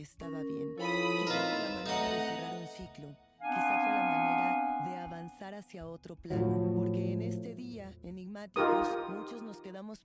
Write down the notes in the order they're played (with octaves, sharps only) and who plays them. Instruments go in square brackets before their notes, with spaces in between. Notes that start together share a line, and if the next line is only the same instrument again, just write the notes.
[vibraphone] C#4 A#4
[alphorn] F3 [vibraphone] E4 A4 C#5 [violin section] B4 B5 D#6
[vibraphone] C4 B4 [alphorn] D#4 [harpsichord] F4 A#4 [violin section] E6
[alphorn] A3 [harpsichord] D#4 D#6 [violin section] D#5 F#5 A#5
[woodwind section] B3 C4 D4 F5 F#5 G#5
[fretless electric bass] A2 F3 F#3
[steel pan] D#4 F4 G4 A#4 D#6